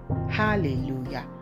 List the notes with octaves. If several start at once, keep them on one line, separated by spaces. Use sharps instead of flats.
F#2 A#2 D#3 C4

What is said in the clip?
Hallelujah.